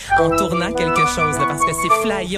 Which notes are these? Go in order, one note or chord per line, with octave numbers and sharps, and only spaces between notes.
G5
E3
E6
E3
D6
B3
E6
D6
B3
D6
E3
C#6
E3 C#6
C#6
A3 D6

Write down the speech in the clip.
en tournant quelque chose, là, parce que c'est flyé.